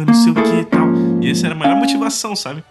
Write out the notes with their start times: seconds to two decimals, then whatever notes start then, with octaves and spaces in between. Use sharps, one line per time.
0.08 A#3
0.36 A3 A#3 E4 G#4 A4
0.72 G#2 F3 A#3 C#4
1.64 C#4 F5